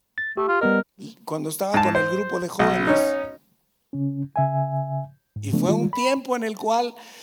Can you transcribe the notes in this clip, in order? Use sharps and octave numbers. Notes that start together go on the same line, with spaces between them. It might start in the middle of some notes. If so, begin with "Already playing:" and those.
A6
A3 G4
F4
G3 B3 A#4 D#5
G#2 A5
C5
B1
C#4 D#4
C#3 C#4
C#3 E5 G#5
G#2
C#3 F3 A3 B3 D4
D#3 G3 G#3 F4
B5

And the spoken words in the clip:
Cuando estaba con el grupo de jóvenes. Y fue un tiempo en el cual